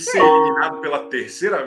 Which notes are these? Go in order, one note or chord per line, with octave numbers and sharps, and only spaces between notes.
C#4 E4 A#4 C#6